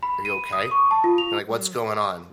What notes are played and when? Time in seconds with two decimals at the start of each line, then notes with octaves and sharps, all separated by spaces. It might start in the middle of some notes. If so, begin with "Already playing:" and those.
0.03 B5
0.25 D#7
0.53 D#6
0.71 C#6
0.91 A5
1.04 F4
1.18 F7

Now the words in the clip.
are you okay?" And like, what's going on?